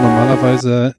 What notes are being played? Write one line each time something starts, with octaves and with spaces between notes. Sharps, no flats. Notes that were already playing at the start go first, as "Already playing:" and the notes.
Already playing: D#4 F#4 G#4 C#5 F#5